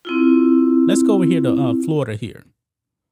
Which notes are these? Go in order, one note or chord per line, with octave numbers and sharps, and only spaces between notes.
C4 E4 F4